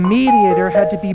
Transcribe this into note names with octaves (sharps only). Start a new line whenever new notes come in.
C6
G#5
A#4
D#5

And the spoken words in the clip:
mediator had to be